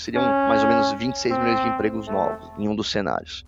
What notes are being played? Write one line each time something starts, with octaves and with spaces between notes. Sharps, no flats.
C#4
C4
A3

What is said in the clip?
seriam mais ou menos 26 milhões de empregos novos em um dos cenários.